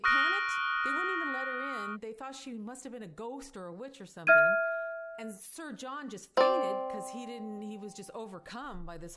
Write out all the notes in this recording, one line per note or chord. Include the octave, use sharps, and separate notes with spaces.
C#6 D#6 F6 F#6 A#6 D7
E5 F6 G#6 D#7
C4 D5